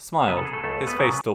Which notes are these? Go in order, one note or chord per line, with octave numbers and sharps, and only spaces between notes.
C#3 F#3 B3 B4
A4
G#4
A3 A4
C#2 A3 A4
B3 B4
C#3 F#3 B3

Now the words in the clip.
smiled, his face still